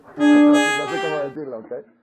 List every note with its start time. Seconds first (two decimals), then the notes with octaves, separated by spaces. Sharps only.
0.19 D4 G#4
0.53 G#4
0.87 G4